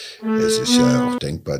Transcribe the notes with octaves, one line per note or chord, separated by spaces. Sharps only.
A3
B3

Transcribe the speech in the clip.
Es ist ja auch denkbar,